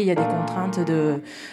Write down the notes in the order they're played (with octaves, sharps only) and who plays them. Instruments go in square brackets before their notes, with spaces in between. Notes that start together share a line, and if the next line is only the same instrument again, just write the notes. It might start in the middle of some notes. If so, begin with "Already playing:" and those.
[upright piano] A#2 A3 D4 F4 A#4